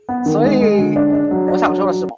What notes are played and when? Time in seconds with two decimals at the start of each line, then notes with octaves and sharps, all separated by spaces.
0.09 B3
0.26 D#3
0.44 G#3
0.61 G#3
0.79 D3
0.96 D4
1.13 D4
1.31 F#3
1.48 D4
1.66 F#3
1.84 F#3